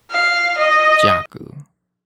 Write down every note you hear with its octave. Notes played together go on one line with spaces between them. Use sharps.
F5
D#5